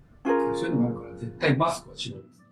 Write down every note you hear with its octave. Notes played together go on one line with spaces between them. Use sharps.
C#4 F4 G#4 A#4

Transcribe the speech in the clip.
そういうのがあるから、絶対マスクはしろっつって、